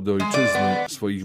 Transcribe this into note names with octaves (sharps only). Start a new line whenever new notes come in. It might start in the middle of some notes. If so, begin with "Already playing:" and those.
G#3
D5
B3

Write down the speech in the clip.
do ojczyzny, swoich